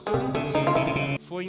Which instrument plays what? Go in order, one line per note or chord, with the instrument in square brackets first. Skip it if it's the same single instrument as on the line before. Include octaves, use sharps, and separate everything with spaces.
[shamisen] G#3
[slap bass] C3 [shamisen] G3
[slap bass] D3 [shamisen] A3
[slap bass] C#3 [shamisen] D#4
[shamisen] F4
[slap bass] C3 [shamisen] E4
[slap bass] C3
C#3